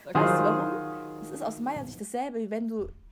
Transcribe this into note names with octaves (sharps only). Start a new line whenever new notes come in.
D#3 F#3 F4 G#4 C5